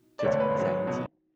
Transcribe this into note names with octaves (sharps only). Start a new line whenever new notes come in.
D5
E1 D2 D3 C#5
B4
G#1 G#2 F#3
B2 F#3